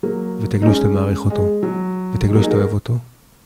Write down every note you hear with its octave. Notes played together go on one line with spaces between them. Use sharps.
F#3 A#3
D#4
G#3 C#4
G#3
F#3
G#3
F#3 A#3
D#4 G#4
F#4 A#4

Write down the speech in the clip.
ותגיד לו שאתה מעריך אותו, ותגיד לו שאתה אוהב אותו,